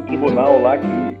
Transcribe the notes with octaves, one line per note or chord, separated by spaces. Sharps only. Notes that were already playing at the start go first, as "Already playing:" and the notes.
Already playing: E4
C4 G4
B4
A4
D4 C5
E4
G3 F4